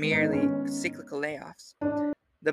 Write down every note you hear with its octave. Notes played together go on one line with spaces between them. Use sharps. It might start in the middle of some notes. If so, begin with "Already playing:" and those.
Already playing: D#3 G#3 B3
D#4
C#4
D4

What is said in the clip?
merely cyclical layoffs. The